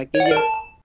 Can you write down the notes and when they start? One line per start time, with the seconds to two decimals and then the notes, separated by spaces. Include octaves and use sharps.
0.15 C#5
0.20 F#5
0.26 D5
0.31 A#4
0.37 A5